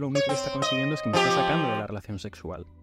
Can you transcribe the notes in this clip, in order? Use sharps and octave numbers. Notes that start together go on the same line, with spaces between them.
C#5
C4
D#5
F3 C4 G4